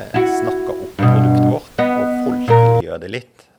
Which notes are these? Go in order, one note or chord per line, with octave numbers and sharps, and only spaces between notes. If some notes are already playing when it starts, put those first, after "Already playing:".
E4 F#4
G2 B2
B3 D#5
A#2 A#4